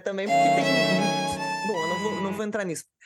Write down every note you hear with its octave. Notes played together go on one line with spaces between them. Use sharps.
D#3 F#3 A3 C#4 F5
E5
G#5
A5
G2 E3 G#3 B5